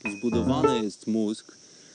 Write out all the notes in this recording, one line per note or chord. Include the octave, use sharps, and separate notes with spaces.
D#7
F2
C3
A4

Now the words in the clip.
zbudowany jest mózg,